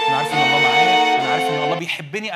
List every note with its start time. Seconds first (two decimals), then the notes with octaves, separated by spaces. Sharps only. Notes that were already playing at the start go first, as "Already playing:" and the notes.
Already playing: A#3 F4 A4 A5
0.29 A#3 D#4 F#4 A4 F#5
1.21 A3 C4 F4 A4 F#5